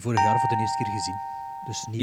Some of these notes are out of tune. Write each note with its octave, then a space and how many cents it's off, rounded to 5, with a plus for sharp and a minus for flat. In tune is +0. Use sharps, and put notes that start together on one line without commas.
G5 +0 A#5 -15